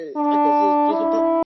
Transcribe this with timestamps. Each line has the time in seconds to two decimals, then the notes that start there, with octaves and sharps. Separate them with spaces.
0.16 D4
0.92 E4